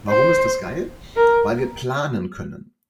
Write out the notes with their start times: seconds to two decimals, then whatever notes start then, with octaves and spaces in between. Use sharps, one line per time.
0.10 C5
1.16 A#4